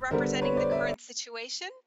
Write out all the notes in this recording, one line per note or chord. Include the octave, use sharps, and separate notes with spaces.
D3 G3 B3 A#4 C5
B4 C#5
C5 D5
D5 E5